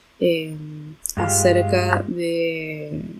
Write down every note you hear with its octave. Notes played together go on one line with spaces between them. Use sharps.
G2 G#3 F4 G4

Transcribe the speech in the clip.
eh, acerca de,